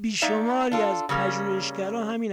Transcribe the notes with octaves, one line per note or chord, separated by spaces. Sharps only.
A#3 D#4 D5 E5
D4 F4 A4
C#3 G3 A#3 C#4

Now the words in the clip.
بیشماری از پژوهشگران همین